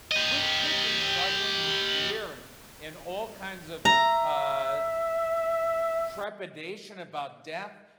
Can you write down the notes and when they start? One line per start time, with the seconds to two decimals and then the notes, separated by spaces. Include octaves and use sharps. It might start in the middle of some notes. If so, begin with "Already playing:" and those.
0.11 G4 D#5
3.85 E5 A#5